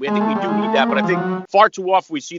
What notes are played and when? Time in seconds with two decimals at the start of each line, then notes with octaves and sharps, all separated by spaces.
0.07 G#3
0.21 A3
0.35 G3
0.49 G#3
0.62 A3
0.76 A#3
0.89 G#3
1.04 F3
1.17 F#3